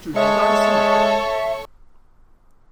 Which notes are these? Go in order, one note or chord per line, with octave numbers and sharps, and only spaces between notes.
G#3 A4 C#5 E5 A5 C#6